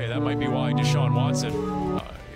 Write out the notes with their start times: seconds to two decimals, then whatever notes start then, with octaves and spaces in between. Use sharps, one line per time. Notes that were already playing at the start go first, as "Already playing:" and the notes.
Already playing: A#2
0.14 D3
0.41 D3
0.70 B3
0.97 D3
1.25 F#3
1.52 G#4
1.81 G#4